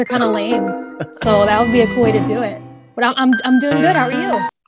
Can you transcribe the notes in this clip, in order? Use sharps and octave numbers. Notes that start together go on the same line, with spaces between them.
B4 C7
E4 G#4 B4 E5 D#6 E6
A#5
C4 D#4 A#4 B4 F5
F6
A1 E2 B4
G3
B2 C4 C#4 E4
G6
D#3
G6
B3
A#5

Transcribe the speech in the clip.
are kind of lame. So that would be a cool way to do it. But I'm, I'm I'm doing good. How are you?